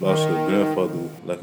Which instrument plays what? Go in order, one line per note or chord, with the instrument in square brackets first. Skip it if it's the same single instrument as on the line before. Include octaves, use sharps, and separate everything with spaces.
[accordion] D#3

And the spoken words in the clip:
lost her grandfather like